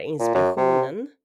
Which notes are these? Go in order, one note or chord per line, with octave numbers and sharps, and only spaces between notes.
A#2
F#2
C3